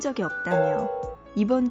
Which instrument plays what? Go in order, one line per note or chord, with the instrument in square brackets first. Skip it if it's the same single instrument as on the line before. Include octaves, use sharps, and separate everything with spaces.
[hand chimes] F#6
[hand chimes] A#4 B4 G5 [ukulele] C#5 F5 A5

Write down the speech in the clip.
적이 없다며 이번